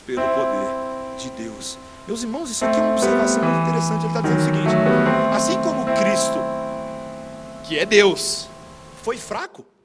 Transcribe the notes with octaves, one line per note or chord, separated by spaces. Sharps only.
C4 E4
A3 C4
G3 B3
E3
D#3 F#3
F#3 A3
G3 B3
A3 C4
C4 E4